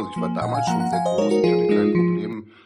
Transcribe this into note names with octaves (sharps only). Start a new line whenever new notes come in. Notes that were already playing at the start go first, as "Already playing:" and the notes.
Already playing: G#5 C6
F3 A#3
A#2 D#5 F#5
F5 G#5
F3 A#3 F#5 A#5
F#5 A#5
F3 F5 G#5
C5 D#5
G#3 D#4 A#4 C#5
F#4 A#4
F3 F4 G#4
G#3 D#4
F3